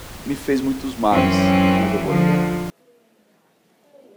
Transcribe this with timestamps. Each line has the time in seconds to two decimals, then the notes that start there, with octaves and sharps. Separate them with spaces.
1.09 F#2 E3 C4 C#4
2.05 D3 F3